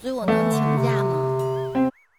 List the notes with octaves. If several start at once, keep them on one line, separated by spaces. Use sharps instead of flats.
F#3
E3 A3
D3
C3
C4